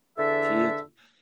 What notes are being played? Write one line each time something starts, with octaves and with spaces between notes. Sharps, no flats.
E2 D3 A4 E5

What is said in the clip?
Тэгээд